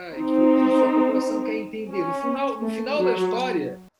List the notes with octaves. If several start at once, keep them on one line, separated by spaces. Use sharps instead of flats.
C4 D#4
C#4
A3
F#3